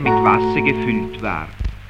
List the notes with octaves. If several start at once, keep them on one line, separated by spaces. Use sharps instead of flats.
A2 A3 F#4 A#5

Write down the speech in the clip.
mit Wasser gefüllt war.